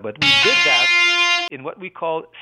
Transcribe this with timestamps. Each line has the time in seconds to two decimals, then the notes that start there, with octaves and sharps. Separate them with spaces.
0.23 C#4
0.43 F4